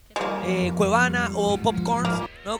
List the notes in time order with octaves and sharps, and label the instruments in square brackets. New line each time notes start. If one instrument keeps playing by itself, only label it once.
[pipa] G#3
[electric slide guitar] G3 [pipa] A#3
[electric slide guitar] F2
F2
F2
G3
F2
G#2
F3
F3
[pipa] A#3